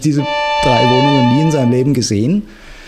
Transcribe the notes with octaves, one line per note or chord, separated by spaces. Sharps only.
D5 A5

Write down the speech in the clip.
diese drei Wohnungen nie in seinem Leben gesehen.